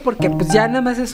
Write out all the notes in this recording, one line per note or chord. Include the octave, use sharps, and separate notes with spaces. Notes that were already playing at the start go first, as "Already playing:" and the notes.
D#3
G5